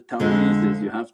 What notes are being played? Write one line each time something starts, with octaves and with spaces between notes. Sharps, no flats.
F2 D3 G#3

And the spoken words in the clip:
ta'weezes, you have